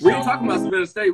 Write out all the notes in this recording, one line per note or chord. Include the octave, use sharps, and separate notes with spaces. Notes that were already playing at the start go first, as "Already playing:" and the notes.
C3 G5 A5
E3 G#3 C4 D#4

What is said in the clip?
We ain't talking about Savannah State.